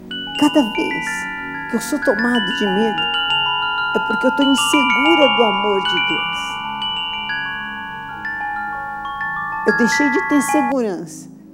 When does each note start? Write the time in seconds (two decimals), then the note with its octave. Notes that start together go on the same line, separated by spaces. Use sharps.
0.11 F#6 F#7
0.27 G#5
0.35 F7
0.43 B5
0.59 A5 F7
0.75 A5 D7
0.91 A5 B6
1.07 F6 A6
1.23 F6
1.38 F6
1.54 A5 G#6
1.70 F6
1.86 F6
2.02 F#6 G#6
2.18 B5 A6
2.34 B5 F#7
2.51 F#6 F7
2.67 G#5
2.82 G#5
2.98 F6 F7
3.14 F6 F#7
3.30 A5 F7
3.46 B5
3.62 F6
3.78 F6
3.94 A5
4.11 F6
4.25 A5
4.42 F6 F#7
4.58 D6 F7
4.73 B5 D7
4.89 F6 C#7
5.05 G#5 F7
5.22 C#6 F7
5.37 B5
5.54 B5
5.70 B5
5.85 F#6 F#7
5.97 F#6 D7
6.10 F7
6.18 D6
6.33 D6 F#7
6.49 A5
6.65 A5
6.81 A5 F#7
6.97 A5 F7
7.12 A5 D7
7.29 F#6 G#6
7.46 C#6
7.60 C#6
7.77 A5
7.92 A5
8.09 F6
8.25 G#5 A6
8.41 G#5
8.56 F6
8.73 C#6
8.89 G#5
9.05 C#6
9.21 A5 A6
9.36 D6
9.52 A5
9.68 F6 G#6
9.84 A5
9.92 B6
10.00 A5
10.16 C#6
10.32 C#6
10.49 G#5